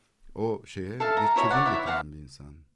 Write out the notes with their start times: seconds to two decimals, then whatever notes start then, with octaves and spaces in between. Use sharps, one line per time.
1.00 A4 E5 F5 A5
1.17 A#5
1.36 E4 F#4 C#5 E5
1.51 C#5 D5 F#5
1.66 E4 C#5 E5
1.86 F5 F#5 A5 C6